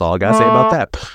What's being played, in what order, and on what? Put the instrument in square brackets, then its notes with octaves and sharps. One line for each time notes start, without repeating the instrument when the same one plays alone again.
[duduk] A3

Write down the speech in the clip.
all I gotta say about that.